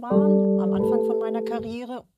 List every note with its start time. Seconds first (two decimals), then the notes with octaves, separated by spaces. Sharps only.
0.10 G3 G4 A4 D5
0.77 A3 G4 A4 B4